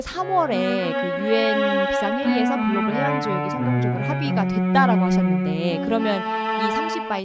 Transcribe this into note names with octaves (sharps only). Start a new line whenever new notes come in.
C#3
B3
C#4
C#4
B3
A3
D3
D3
B2
C#3
F#3
C#4
A3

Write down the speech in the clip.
3월에 그 유엔 비상회의에서 글로벌 해양 지역이 성경적으로 합의가 됐다라고 하셨는데 그러면 이30 by